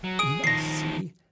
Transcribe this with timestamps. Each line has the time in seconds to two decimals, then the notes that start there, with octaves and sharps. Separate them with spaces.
0.04 F#3
0.19 G#4 D#6 D7
0.44 D#3 F3 A#6 C7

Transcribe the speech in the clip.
in Aussee